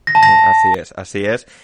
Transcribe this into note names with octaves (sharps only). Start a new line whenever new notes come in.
A#6
A5
A#6